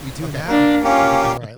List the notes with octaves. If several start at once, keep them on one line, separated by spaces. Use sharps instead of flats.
A#3 D4
A#3 C#4 F4 G4